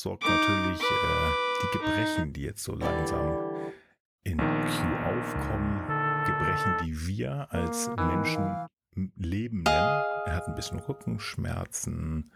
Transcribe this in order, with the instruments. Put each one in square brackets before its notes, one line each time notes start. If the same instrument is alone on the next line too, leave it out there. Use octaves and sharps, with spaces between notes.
[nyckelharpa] D#4 D6
B4 D6
D#4
[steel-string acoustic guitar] D3 E3 G3 D5
[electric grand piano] A#1 D#3 [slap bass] B3
[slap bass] C#2
[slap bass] D3 [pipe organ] A4
[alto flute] A#3
[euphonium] D#3 [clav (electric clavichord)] E3 [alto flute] B3
[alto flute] F5
[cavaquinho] G#4 D#5 F5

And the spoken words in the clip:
sorgt natürlich äh, die Gebrechen, die jetzt so langsam in Q aufkommen. Gebrechen, die wir als Menschen Leben nennen. Er hat ein bisschen Rückenschmerzen,